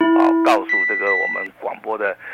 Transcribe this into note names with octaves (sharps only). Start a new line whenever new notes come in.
E4
B6
B6